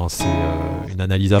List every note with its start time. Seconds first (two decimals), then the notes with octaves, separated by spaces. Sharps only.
0.20 C#3 D#4 E4 G#5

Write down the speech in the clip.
Hein. C'est euh, une analyse avant.